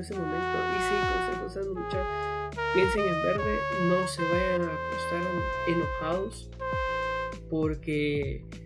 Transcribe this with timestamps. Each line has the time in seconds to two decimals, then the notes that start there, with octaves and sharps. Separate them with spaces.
0.15 F#4
1.76 G#4
2.57 A#4
2.98 D#5
3.38 C#5
4.18 C5
4.58 C5
6.61 C5